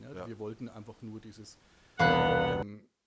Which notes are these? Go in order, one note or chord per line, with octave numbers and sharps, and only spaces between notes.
E1 C2 B3 F5 F#5 B5 F#6